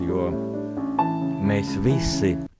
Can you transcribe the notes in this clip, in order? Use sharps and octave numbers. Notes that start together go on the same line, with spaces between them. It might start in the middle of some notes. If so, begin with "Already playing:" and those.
Already playing: A1
G3
A2
D4
A1
E3 A5
C#3
C#2
C#2
E3
C#3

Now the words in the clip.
jo mēs visi